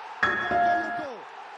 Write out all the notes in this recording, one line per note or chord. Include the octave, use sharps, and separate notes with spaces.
G#6
F5